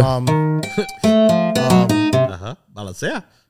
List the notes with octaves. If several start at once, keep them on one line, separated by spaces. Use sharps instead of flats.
D#3
G5
A3
F3
B3
F#3
D#4
C3